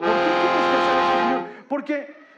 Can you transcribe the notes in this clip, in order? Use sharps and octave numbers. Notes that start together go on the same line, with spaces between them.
F3 C4 G#4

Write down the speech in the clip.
¿Por qué tienes que hacer eso, Señor? Porque